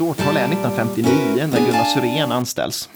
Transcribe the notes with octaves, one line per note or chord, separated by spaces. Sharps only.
A#2 G3 D5 A5
C#4 E4 F#4 A#4 B4
B2 B3 D4 G#4
D4 D5 F5 G#5 A5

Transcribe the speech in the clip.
årtal är 1959 när Gunnar Syrén anställs.